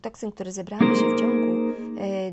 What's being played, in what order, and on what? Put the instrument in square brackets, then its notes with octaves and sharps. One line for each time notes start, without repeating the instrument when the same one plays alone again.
[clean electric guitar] A#3 D#4 G#4 A#4 C5